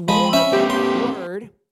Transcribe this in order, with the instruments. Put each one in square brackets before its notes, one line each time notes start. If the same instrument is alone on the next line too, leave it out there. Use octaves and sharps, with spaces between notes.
[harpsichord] F3 G#3 [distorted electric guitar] B5
[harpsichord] C#4 E5
[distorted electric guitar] A#3 C4 [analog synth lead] G4
[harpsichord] C6